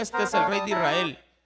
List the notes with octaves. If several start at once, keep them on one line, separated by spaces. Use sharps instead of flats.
B3 A#4 C5 A#5
A3 D4 C#5 F5
G3 A5 D#6
E4 E5 A5 A#5
D#4 G4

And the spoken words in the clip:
este es el rey de Israel.